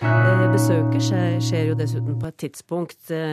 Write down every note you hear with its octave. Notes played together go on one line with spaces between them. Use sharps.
A#2 C#4 D#4 E5 F#6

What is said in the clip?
Besøket skjer jo dessuten på et tidspunkt